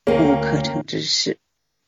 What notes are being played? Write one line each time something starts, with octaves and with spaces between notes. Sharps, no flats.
D2 A#3 C#4 C#5 G5 A#5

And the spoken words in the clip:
无可成之事。”